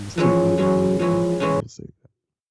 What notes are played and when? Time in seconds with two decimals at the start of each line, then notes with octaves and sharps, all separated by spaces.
0.17 E3 F3 G#3 C#4
0.58 E3 F#3 G#3 C#4
0.99 E3 F3 G#3 C#4
1.40 E3 G#3 C#4